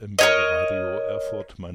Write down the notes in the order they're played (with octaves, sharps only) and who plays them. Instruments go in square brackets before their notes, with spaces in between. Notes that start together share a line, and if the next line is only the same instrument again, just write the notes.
[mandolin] A#4 C#5 D#5